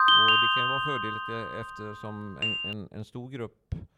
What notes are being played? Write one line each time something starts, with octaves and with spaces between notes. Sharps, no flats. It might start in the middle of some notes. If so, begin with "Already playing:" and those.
Already playing: C6 D#6 G6
G7
F7
F7